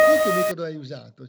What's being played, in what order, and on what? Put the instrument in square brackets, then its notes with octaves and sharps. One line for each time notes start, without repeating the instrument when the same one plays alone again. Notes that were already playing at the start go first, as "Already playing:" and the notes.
Already playing: [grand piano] D#5